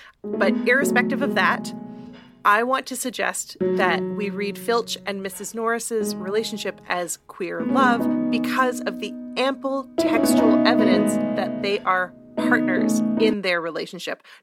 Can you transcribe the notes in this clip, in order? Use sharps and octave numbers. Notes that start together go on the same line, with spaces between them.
G#3
A3
G#3 B3
F#3 A3
G#3
F#3
F#3
G#3
B3
C#4
G#3 B3
B3 D#4
E4
D#4
C#4 E4
B3
C#4
B3 D#4
B3
A3
G#3 B3
B3 D#4
A3 C#4
B3 D#4